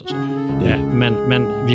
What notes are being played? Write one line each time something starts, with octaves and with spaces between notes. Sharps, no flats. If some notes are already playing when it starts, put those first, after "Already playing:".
F#4
C#3 G#4
C#3 G#4
A4
C#2
A4
G#3
G#3 G#4
G#3
G#3
A2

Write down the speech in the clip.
och så. Mm. Men, men vi